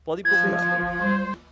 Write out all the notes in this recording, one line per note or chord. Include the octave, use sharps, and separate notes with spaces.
F3 G#6
G3 C5